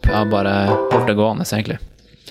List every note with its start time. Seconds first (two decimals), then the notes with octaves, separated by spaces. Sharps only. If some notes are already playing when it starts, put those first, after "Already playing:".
0.07 E4 B4 A6
0.68 E4 G4 B4 C5 B5
0.91 B2 B3 B4 A#5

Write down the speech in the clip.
Jeg har bare holdt det gående, egentlig.